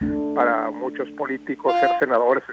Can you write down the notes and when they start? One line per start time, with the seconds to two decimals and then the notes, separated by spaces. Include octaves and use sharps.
0.01 A3 D4
1.68 F4 F5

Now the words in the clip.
para muchos políticos ser senadores